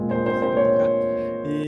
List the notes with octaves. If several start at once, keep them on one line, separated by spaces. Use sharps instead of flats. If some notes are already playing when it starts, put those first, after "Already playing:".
Already playing: A#2 G#3 C4
A#2 C5
C5
C4
C5
A#2 C#5